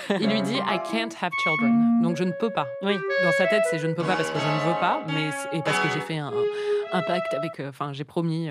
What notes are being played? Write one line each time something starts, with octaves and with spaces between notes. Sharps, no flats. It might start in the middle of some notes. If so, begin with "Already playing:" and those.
C#3 G3 C4 C#5 E5 C#7
C#3
G3 G4 C6
F4 D5 E5 G#5 D6 E6
E4 C#7
C#6
A#3
C#5
G4
C#5
E5
B4
D#2 C#4
G#2 A3 C#4
C#4
F#3 B3 G#4
G#4
E5